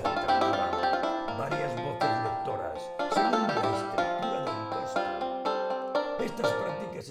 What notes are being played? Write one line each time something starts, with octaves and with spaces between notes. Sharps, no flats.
G3 F4 A4
F4
C4 E4 G4
E4 G4
G3 F4
A4
C4 G4
F4
D4 E4
A#3
F3 F4
F3
D4 E4 G4
A#3
F3
F3
D4 F4
A4
E4 G4
A#3
F4 A4
G3 G4
A4
E4 G4
G3
F3 F4
C4
F3 E4
C4
G3 F4
C4
G3 A4 C5
C4
D4 A#4 D5
A#3
F3 A#4 D5
F3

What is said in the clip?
alternaban varias voces lectoras según la estructura del texto. Estas prácticas